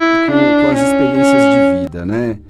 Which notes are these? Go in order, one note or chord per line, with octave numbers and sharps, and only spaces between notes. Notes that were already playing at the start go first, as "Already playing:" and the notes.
Already playing: E4
D4
C#4
C#4